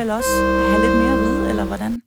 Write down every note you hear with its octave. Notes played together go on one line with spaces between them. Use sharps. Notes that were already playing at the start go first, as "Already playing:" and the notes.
C2 C5